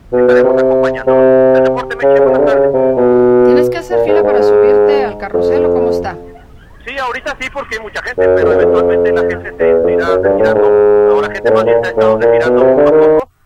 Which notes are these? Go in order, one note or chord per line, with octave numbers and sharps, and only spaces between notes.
B2
B2
C3
C3
C#3
C#3
C3
D3
C#3
C3
B2
A#2
G#2
G#2
G#2
F2
F#2
F2
F#2
F2
E2
F2
F#2
G2
A2
G#2
A#2
A2
A#2
A2
A#2
B2
C3
D3
D#3